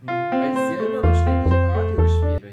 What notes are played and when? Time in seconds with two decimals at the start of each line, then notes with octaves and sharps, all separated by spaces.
0.08 F4
0.32 C4
0.56 C5
0.80 A3
1.03 E2 F4
1.27 C4
1.46 E2
1.51 F2 C5
1.75 A3
1.98 E2 A4
2.22 D4